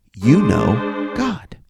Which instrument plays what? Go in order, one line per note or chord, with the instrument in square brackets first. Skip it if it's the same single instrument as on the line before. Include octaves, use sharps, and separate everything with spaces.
[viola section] G#3 D4 C5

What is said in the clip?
you know God.